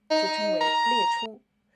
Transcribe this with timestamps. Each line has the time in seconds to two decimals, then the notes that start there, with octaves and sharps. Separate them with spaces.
0.11 D#4
0.61 A#5